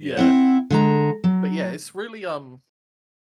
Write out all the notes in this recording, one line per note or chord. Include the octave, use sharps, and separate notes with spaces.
C4 E4 F#5
D3 G#3 A#5
F#3